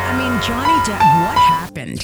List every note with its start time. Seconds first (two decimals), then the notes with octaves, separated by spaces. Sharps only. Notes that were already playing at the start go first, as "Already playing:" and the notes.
Already playing: F#1 F#2
0.65 B5
1.00 A5
1.36 B5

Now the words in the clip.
I mean, Johnny Depp, what happened?